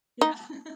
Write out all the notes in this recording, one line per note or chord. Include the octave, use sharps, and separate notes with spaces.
D#4